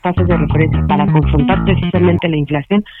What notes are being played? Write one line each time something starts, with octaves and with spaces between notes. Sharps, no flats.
F#2
A1
D1
D#2
G3
D#3
C2
B3
A1
E1
F3
G2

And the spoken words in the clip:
tasas de referencia para confrontar precisamente la inflación,